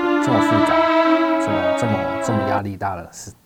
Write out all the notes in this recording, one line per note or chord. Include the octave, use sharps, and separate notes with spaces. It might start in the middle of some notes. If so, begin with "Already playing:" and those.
Already playing: D4 F4
E4
D#4
C#4
D#4
E4
C4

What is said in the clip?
这么复杂，这么这么这么压力大的是